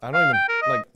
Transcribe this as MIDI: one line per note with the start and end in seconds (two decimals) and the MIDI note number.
0.14 0.29 77
0.33 0.48 79
0.49 0.60 70
0.62 0.78 75